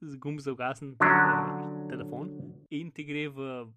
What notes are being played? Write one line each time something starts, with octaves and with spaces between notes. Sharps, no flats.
D3 F3 F#3 C#4 D4